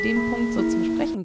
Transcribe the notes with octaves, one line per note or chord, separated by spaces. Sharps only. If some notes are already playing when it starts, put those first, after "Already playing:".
Already playing: G#4 B6
A#3
E4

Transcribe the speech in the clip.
dem Punkt so zum Sprechen